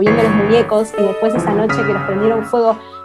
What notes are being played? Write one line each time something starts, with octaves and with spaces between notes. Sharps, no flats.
G1 E3 C#5 C#6 B6 C7
A4 D#5
C#2 E3 F3
G1 C#3 D#6 F6 B6